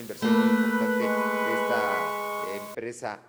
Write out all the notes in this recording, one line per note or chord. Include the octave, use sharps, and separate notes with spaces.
A3 A#3 B4
G#3 C#6